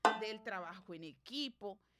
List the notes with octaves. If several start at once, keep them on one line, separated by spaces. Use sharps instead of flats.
A3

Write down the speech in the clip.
del trabajo en equipo.